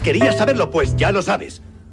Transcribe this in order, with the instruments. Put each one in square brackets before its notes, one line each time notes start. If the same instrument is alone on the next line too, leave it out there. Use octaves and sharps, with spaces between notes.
[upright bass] A2 D#3
[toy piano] G4 E5
[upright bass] B1 E2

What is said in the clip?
¿Querías saberlo? Pues ya lo sabes.